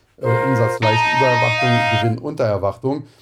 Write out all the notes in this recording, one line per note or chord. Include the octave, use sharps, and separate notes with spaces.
F4 A#4 C5
D#4 A5 A#5
F5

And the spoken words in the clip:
äh, Umsatz leicht über Erwartung, Gewinn unter Erwartung,